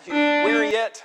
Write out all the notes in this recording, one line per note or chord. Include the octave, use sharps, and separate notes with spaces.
D4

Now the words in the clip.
You weary yet?